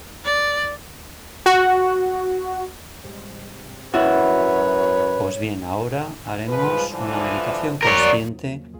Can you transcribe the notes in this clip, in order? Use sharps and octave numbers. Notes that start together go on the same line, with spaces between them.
D5
F#4
F#2 E4 F#4 B4 C#5
F3 G#3 B4
D3 E3 F3
A#4 C#5 D5